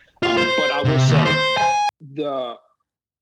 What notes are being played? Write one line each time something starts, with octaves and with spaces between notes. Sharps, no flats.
F4
C5
C3
D#2
C5
G#5